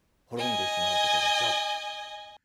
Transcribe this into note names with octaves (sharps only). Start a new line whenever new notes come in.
D#5 G#5